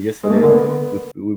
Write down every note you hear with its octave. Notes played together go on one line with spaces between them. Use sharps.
G#3
A3
A#3
D3
B3